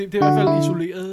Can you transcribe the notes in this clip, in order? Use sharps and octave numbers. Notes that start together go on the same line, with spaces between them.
D3 F#4
D3 E4